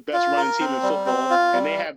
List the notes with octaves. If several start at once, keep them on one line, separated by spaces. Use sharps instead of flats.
F4
A#4
C4
G3
C4
F4
G3